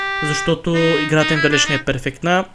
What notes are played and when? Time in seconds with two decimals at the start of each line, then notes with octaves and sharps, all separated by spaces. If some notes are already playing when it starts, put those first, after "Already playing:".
Already playing: G4
0.74 D#4
1.20 D#4
1.35 E4
1.51 D4
1.66 D#4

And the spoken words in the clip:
защото играта им далеч не е перфектна.